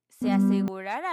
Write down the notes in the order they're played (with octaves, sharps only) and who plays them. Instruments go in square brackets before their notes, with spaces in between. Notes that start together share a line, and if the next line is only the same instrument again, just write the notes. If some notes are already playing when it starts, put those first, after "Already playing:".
[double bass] G3 [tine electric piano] B3